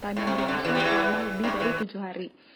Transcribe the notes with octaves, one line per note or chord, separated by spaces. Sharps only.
A2
C3
C3
D3
E2 E3
G3
E2 E3
G2 G3
E3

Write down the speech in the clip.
time yang berlangsung selama lebih dari tujuh hari.